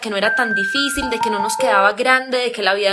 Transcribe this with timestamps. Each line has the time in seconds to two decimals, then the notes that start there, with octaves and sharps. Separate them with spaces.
0.25 G6
0.51 G6
0.76 F6
1.02 A5
1.21 A#5
1.40 A5
1.59 C5